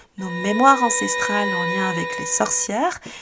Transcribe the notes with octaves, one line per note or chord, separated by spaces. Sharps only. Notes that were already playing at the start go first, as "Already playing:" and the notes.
B4 A#6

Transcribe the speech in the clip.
nos mémoires ancestrales en lien avec les sorcières